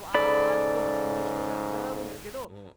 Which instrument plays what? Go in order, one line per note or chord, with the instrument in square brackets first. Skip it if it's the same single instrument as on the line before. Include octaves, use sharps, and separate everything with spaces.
[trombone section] G#2 C#3 [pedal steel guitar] A4 D5 B5